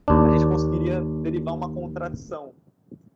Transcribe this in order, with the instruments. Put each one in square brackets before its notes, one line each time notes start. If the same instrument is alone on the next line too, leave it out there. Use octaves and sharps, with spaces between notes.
[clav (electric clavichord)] D#2 D4